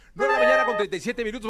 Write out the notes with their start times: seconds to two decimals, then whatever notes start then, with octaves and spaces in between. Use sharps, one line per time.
0.20 G#4
0.28 A5
0.37 D#5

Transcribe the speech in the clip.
9 de la mañana con 37 minutos.